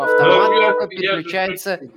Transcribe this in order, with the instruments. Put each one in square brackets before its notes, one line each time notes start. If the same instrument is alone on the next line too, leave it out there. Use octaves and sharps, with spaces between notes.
[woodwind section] D#4 A4 B4